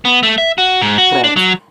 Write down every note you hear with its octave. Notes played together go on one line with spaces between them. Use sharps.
B3
A3
E5
F#4
G#2
F#4
D4
F#3